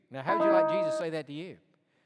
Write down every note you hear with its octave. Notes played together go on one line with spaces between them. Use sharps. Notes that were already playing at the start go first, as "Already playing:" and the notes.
E4
D#4
D#4